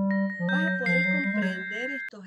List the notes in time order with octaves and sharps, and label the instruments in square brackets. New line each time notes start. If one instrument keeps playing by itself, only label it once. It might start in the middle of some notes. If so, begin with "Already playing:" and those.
Already playing: [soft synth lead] G3
[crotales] A#6
A#6
[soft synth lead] F3
[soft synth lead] F#3 [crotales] G6
[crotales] A#6
[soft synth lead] F3 [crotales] C7
[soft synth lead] F#3 [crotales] C7
[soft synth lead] G3 [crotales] C7
[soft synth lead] G#3
[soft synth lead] F#3 [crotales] G#6